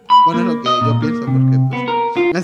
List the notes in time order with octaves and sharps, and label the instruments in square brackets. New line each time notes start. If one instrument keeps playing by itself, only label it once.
[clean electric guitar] B5
A#3
D#5
A#2
A#3
C3
B3
A#4
F4